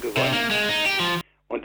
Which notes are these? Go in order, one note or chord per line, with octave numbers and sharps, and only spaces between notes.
C3
A#3
G#3
D#4
G4
F3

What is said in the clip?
gewonnen? Und